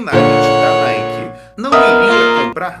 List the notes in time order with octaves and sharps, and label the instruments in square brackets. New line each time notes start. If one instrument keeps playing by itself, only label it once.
[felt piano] A#2 D3 [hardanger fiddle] C#5 F#5
[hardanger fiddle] B3 [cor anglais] A#4 [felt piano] D#5 E5 D#6
[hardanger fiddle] A#3 F4